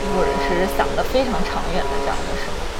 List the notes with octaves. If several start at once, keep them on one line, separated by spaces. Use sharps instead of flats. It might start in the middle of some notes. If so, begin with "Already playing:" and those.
Already playing: C#3
C#3
C#3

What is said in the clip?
或者是想的非常长远的这样的，是吗？